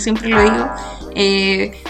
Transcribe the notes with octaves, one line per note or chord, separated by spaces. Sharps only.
F2 B2 G3 B3 C#4 D4